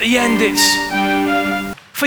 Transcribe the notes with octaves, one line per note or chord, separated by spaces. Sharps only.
G3 D4 C6
A#5
G3 D4 G5
F5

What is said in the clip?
the end, it's, for